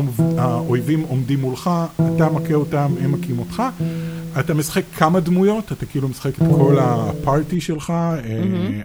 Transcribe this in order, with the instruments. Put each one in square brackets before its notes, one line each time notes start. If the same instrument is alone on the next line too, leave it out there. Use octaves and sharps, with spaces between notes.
[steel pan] E3
E3
F3
E3
E3
D3